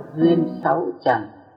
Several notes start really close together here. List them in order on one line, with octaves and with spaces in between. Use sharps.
B3 F#3 D#4